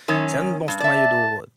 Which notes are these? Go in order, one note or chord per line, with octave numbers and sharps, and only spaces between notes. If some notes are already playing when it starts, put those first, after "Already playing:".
F#2 D#3 C#4
G2
D5 E5 A5